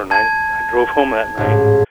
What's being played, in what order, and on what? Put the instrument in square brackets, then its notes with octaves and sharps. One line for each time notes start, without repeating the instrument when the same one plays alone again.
[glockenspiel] A5 G#6
[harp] A1 G#2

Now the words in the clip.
And I I drove home that night,